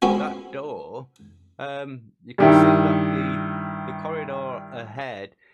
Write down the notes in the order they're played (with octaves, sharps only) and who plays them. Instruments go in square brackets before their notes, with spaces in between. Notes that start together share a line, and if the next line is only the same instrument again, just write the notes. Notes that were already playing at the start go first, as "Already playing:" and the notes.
[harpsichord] G#3 B3 C4 F#4
[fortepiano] G2 D#3 E4